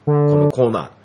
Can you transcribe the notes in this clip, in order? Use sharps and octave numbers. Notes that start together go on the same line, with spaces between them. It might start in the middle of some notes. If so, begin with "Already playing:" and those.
D3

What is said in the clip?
このコーナー、